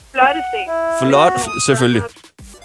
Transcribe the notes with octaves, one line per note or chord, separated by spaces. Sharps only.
F#5
E4
F#4
D#6
G6